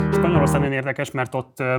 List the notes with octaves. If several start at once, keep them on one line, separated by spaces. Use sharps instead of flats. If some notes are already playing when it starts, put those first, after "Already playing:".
Already playing: D#2 G3
G3
D#2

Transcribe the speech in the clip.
Spanyolország nagyon érdekes, mert ott